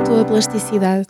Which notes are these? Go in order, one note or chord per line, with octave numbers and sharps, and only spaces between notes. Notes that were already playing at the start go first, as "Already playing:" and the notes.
Already playing: C3 G3 B3 D4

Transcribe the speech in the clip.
tua plasticidade.